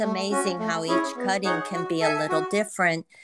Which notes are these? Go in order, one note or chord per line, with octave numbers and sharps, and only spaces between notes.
A3
C#4 F#4
A3
C#4 E4 G#4 C#5
B3
D#4 G#4 C#5 F#5
F#4
A4 E5 G#5
F#4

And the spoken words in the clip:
amazing how each cutting can be a little different.